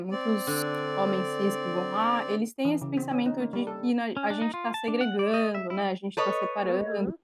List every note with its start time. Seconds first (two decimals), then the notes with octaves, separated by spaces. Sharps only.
0.11 C4 D5
0.47 D3
2.65 E3
2.82 C#3
2.97 C4
3.11 C#4
3.26 D#4
3.40 A#3
3.53 G3
3.67 A4
4.17 C#4
4.30 D4
4.42 D#4
4.54 F4
4.74 A5
4.88 D4
5.01 F#5
5.19 D5
5.34 D#5
5.55 E5
5.70 E4
6.17 A4 B4 C#5 D#5